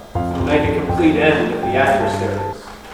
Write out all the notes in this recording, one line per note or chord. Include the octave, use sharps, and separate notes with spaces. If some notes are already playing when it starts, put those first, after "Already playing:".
F2 F5
F2
A5
F2
F2 G5
A3
F3
G2 G5
F5
G2 G5
A5
G2
A5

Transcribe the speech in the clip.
he will make a complete end of the adversaries.